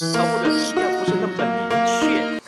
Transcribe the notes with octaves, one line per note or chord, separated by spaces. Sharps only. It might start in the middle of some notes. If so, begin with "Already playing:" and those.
Already playing: E3
A#3
D#4
F#4
F#3
A#3
A#3
D#4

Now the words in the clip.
啊，或者论调不是那么的明确。